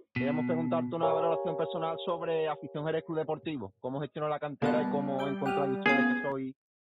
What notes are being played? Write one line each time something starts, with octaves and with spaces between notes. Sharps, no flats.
B2
G4 A#4 C#5 F5 G#5
B2 G3 A#3 F4 F#5
E5 D6 G6
G4 F#5 D#6 F6
A#3 B3 C#4 F4 G#4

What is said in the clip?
queríamos preguntarte una valoración personal sobre Afición Jerez Club Deportivo. ¿Cómo gestiona la cantera y cómo encontráis ustedes que soy